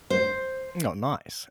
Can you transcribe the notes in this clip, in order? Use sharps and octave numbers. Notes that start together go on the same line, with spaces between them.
C5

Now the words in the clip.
Ja, nice.